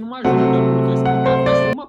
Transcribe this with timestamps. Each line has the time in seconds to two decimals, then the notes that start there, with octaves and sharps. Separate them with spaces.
0.24 C3 F#3 A3 C4 F#5
1.05 F#5
1.26 C5
1.46 D5